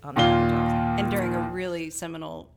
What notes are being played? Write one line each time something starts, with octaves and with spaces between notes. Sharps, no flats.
D#2 A#2 F4 G7